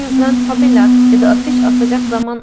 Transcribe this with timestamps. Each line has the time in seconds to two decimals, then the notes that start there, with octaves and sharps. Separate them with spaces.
0.09 C4
0.23 B3
0.54 B3
1.45 B3
2.06 A#3